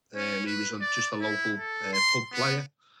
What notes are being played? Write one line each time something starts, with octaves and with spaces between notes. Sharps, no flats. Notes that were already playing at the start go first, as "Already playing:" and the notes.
C#4
B4
D5
E4
A4
C6
B3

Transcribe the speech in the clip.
Um, he was a, just a local uh, pub player,